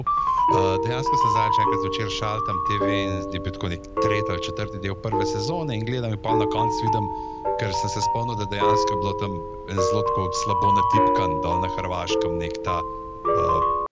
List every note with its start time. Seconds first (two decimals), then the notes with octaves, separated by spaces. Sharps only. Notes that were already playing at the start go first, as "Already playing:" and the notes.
0.07 D6
0.17 C#6
0.27 C6
0.38 B5
0.48 E4 G4 A#4 A#5
1.06 B5
1.21 C6
1.36 A#5
1.49 B5
1.64 D4 G4 A#4 C#6
2.22 C#6
2.38 D6
2.52 C#6
2.66 C#6
2.80 D4 G4 B4 D5
3.97 E4 A4 C5 C#6
5.12 D#4 F#4 A#4 A5
6.28 D#4 F#4 A4 A5
6.58 A#5
6.87 A5
7.45 G4 B4 D5 A5
7.74 A#5
8.02 A#5
8.61 E4 G#4 C5 B5
9.77 F#4 A#4 D5 C#6
10.06 C6
10.35 C#6
10.49 B5
10.64 B5
10.79 C#6
10.92 D4 F4 A#4 C#5 B5
11.51 A#5
12.09 E4 A4 C5
12.67 C6
13.25 F4 G#4 B4 D5 D6
13.38 C#6
13.49 C6
13.62 C#6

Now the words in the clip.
Uh, dejansko sem zadnjič enkrat zvečer šaltam TV in je bil tako nek tretji ali četrti del prve sezone in gledam in pa na koncu vidim. Ker sem se spomnil, da dejansko je bilo tam zelo slabo natipkan dol na Hrvaškem, nek ta uh,